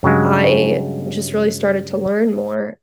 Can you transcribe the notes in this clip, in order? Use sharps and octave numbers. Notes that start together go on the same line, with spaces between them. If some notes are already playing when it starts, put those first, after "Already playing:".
G2 C#3 F#3 G#3